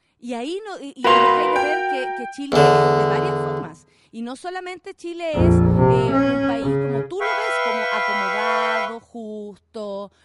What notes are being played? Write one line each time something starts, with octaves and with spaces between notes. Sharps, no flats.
F#4 A#4 B4 F5 C6
G5
E2 D3
A#1 F2
C3
C#4
C#3
B4 E5 F5 G5 C#6